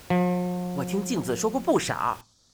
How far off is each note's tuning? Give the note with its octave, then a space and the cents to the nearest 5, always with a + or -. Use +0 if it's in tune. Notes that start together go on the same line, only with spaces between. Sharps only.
F3 +40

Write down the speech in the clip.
我听镜子说过不少。